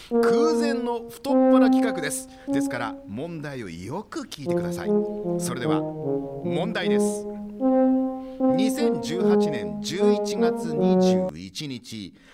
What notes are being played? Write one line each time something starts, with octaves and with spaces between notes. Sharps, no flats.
A#3
C4
C#4
F3
G#3
F3
D#3
C#3
F3
G#3
C4
C4
A#3
G#3
G#3
A#3
F#3